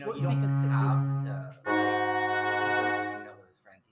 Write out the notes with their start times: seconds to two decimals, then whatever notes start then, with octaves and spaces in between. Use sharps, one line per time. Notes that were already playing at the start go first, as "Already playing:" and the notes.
0.17 C#3
1.67 G#2 D#4 F#4